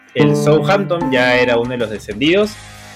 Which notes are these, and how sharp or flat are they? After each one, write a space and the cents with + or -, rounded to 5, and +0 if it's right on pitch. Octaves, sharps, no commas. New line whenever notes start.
D3 +0 G#3 +15
C4 +5 A5 +0